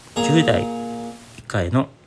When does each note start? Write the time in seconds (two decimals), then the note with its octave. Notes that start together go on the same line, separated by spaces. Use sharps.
0.16 A#2 G#4 A#5